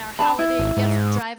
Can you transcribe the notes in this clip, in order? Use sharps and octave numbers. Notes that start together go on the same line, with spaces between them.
D4 A5 B5
E4
G#1
G#2